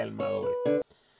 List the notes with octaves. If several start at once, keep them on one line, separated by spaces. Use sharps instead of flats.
C#5
B4
D3